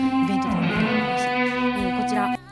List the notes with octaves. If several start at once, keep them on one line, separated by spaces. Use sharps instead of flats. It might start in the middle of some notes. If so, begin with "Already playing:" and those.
Already playing: C4
E3
F3
G#3
A3
B3